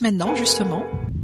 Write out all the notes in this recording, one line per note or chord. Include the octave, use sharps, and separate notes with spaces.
F1 A#3 C4 B4 F#5 G#5